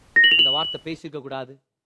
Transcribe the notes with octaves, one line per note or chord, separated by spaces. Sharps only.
A#6
F#7
F7
F#7